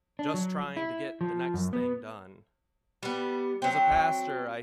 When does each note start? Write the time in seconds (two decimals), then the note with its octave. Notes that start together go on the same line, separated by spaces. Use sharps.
0.19 D4
0.34 F#3
0.77 E4
1.21 F3
1.54 F#2
1.73 B3
3.03 G3 B3
3.62 F#3 C4